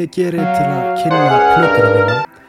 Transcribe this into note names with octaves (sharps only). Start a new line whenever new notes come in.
F#3 F5
D#2 D4 G#4 C5 F#5
C#2 G#4 F6
G2 A#4
A5